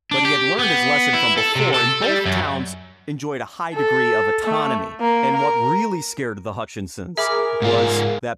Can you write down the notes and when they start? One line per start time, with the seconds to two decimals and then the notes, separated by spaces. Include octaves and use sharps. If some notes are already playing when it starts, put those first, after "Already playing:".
0.11 D4
0.25 G4
0.59 B3
1.14 E4
1.38 A4
1.55 C3
1.74 A4
2.02 G3
2.25 F#2
3.74 A4
4.44 A3
5.01 A#3
5.36 A#4
7.17 G#4 A#4 E5 B5 D6
7.62 G#2 F4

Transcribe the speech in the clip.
But he had learned his lesson from before, and both towns enjoyed a high degree of autonomy. And what really scared the Hutchinsons was that